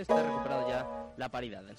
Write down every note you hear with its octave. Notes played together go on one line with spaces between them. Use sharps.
A#3 B4 C#5 D#5 G#5